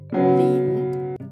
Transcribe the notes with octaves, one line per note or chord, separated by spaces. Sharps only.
C#3 F#3 B3